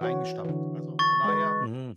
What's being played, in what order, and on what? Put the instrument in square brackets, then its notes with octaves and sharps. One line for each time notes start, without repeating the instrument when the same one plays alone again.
[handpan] E3 F#4 C#5
D3 E3
[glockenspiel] C#6 A6
[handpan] G#3 B4